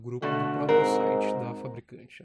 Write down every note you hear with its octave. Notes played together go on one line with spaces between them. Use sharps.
B2 D3 A3 F#4
G#2 C4 F#4 A#4